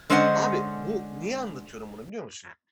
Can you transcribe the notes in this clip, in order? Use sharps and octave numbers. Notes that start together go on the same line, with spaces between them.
D3 G#3 C#4 C5 D#5 F#5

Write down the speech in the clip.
Abi bu niye anlatıyorum bunu biliyor musun?